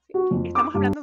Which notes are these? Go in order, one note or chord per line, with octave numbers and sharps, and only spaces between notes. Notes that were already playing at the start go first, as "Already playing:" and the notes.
F#4
F2
D6
G2